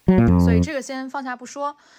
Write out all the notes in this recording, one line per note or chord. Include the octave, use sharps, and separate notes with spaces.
F#3
A#2
F2